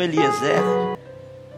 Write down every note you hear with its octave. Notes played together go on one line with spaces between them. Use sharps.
G#4 G#5
F#3 B4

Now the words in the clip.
Eliezer.